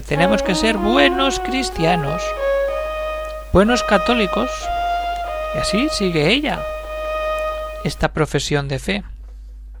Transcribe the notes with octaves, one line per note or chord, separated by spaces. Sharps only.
C#4
D#4
F4
F#4
G#4
D#5
C#5
D#5
D#5
F5
D#5
D#5
D#5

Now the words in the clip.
tenemos que ser buenos cristianos buenos católicos. Y así sigue ella esta profesión de fe.